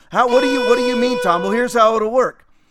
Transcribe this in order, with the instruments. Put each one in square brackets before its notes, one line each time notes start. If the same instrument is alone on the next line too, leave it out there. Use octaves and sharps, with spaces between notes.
[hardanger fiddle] B4